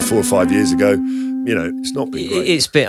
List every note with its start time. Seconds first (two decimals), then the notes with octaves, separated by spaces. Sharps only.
0.01 B3
0.41 C4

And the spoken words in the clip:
four or five years ago. You know, it's not been great. It's been.